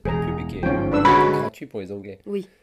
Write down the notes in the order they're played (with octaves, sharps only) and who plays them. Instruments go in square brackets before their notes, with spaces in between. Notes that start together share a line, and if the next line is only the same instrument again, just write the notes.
[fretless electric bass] E1 [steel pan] G#4 A#5
[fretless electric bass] G1 G#2 F3 [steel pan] C#4 G5
[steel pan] D4 B4 E6
[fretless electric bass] D3 G#3 [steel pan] F#4 C#5 [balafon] B5